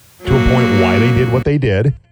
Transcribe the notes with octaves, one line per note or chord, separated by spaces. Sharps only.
F#3 A#3 F#4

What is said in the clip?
to a point why they did what they did